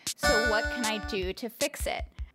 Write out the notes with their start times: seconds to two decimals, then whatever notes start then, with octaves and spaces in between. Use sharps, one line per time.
0.23 D4 F#5